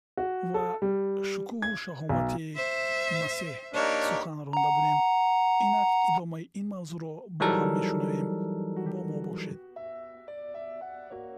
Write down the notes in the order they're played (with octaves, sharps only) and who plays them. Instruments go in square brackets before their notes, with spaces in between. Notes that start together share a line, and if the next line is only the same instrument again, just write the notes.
[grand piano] F#4
A4
G3
G#6
B1
[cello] C5 E5
[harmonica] A#3 D4 D#4 [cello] G4 C#5
[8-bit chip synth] F#5 A#5
[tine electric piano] E3 F#3 G3 D#4 A4 A#4